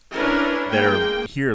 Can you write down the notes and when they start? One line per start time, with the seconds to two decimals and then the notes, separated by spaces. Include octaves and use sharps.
0.13 C#4 D4 E4 A#4 B4
0.71 G#3 A#3 G5